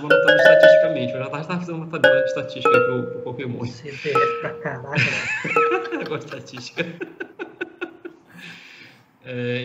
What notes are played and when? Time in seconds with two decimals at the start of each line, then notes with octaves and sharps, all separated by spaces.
0.10 B4 C#5
0.28 C5 D5
0.39 E5
0.45 C#5 D#5
0.63 C#5 D#5
2.04 C5 D5
2.65 A#4
2.74 B4
4.15 A#4
5.56 A#4